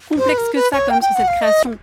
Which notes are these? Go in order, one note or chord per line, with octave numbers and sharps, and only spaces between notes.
C5
B4
A#4
B4
C#5
G5
G5
F#5
F5
D#5